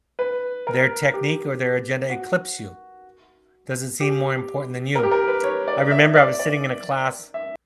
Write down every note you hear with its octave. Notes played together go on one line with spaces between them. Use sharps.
B4
A#4
G4
F#4
G4
A#4
G4
A#4
B4
C#5
D5
E5
D5
D5
E5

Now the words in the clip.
their technique, or their agenda eclipse you? Does it seem more important than you? I remember I was sitting in a class.